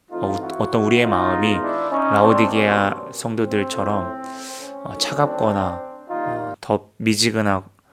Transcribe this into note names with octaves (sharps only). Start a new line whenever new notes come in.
E3 A3 C4 D#4 F4
E4 F#4
D#4 F4
D#3 G#3 B3
D4 E4
C#4 D#4
C4 D4
B2 G3 A#3 C#4
C4
A2 F3 A3
C#4
D#3 F#3 A3
C4 D4
D#3 G3 A#3 D#4 F4